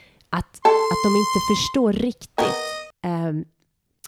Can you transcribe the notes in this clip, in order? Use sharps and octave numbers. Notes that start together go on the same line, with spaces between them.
A4 C6
B3 A#4 D#5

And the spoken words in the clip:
Att, att de inte förstår riktigt eh,